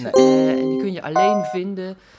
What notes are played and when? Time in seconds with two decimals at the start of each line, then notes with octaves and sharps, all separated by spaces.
0.14 C4 G4 C5
1.15 D#5 F#5 C6